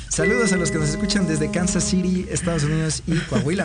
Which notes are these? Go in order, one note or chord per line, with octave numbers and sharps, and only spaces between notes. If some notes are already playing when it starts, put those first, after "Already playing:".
G#3 G4 B6